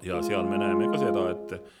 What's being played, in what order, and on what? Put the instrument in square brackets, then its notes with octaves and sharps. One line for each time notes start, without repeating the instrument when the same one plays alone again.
[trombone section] G#3 F4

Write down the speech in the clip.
ja seal me näeme ka seda, et